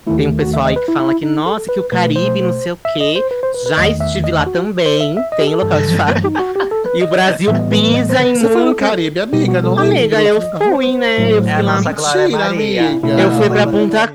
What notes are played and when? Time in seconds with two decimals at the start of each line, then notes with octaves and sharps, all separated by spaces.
0.07 D#2 D#3 A3 E4
0.19 G4
0.41 F#4
0.54 E5
0.65 D#5
0.76 B4
0.88 E4
1.00 E4
1.23 D#4
1.46 A4
1.69 B4
1.92 B2 A3 B4
2.16 C5
2.85 E5
3.00 D#5
3.16 C5
3.31 B4
3.43 C5
3.54 B4
3.66 B4
3.77 E2 D#3 A3 D#5
4.00 E5
4.24 D#5
4.46 F#4
4.86 C5
5.01 E5
5.17 E5
5.32 D#5
5.41 G4
5.47 A4
5.62 G2 E3 G3 A4
6.24 D#4
6.40 F#4
6.56 G4
6.71 A4
6.86 B4
7.01 D#5
7.47 A2 E3 G3 B3 E5
7.59 D#5
7.71 B4
7.83 B4
7.94 D#5
8.10 C5
8.25 B4
8.41 A4
9.33 B2 G3 B3 G4
9.48 F#4
9.64 A4
10.26 D#5
10.71 C5
11.18 A2 F#3 A3
12.58 A4
12.80 E4
13.03 B2 A3 E4
13.50 F#4
13.65 E4
13.81 E4